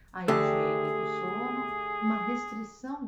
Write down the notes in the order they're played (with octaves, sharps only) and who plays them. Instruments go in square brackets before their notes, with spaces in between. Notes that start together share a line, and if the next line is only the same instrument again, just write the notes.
[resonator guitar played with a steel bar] D3 G4 [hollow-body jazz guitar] A3 [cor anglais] G#4